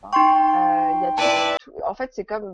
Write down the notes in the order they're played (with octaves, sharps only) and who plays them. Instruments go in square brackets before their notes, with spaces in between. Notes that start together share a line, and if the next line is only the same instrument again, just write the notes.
[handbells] D#4 C#6 [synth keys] G5 C6
[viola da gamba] E4 B4 D5 [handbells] A5